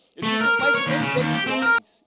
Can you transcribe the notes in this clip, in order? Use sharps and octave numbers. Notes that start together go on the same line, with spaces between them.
A3
A#4
A#4
C#5
D#2
C#3
D#2
G4
C4
A#4